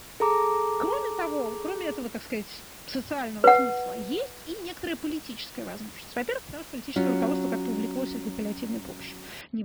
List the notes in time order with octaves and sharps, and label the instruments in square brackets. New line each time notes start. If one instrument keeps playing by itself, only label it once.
[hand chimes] G#4 A4 A#5 D6
[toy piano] B4 F#5
[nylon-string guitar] F#3 C#4 F4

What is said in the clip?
Кроме того, кроме этого, так сказать, социального смысла, есть и некоторая политическая возможность. Во-первых, потому что политическое руководство как-то увлеклось этой паллиативной помощью. Не